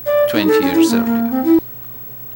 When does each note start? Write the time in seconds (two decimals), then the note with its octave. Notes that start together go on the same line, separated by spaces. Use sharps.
0.06 D5
0.34 D#4
0.47 A4
0.62 C#4
0.74 E4
0.88 A#3
1.06 A#3
1.30 C4
1.44 E4